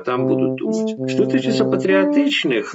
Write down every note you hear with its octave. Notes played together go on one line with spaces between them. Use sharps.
C3
A3
C3
C3
D4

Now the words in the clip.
там будут думать. Что тычится патриотычных